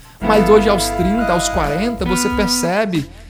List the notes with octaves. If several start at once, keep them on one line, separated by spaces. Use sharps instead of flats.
G1 G2 B3 E4 A4 F5
D#5 F#6
B3 B5 F6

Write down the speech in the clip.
mas hoje aos 30, aos 40, você percebe